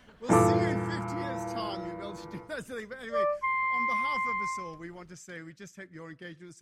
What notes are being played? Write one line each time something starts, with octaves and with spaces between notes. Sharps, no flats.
E2 G2 A#2 A4 A5 D6
D5
C6